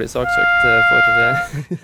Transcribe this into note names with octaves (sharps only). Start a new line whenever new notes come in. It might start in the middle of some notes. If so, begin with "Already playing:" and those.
F5